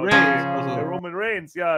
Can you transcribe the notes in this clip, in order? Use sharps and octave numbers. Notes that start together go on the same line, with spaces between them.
C#3 F3 C#4 G#4 C5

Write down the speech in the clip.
Okay. Reigns. Also. Der Roman Reigns, ja.